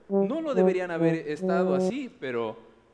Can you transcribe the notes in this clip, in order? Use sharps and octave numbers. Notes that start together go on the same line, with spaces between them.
G3
F#3
E3
F#3